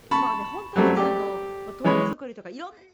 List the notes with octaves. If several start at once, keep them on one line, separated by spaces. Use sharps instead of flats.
A5 B5 C#6
F#3 G3 A3 C4
G4 D5
E3 G#3 C#5 B5